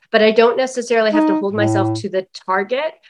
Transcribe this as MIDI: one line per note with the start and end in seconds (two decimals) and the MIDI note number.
1.13 1.38 63
1.52 1.95 45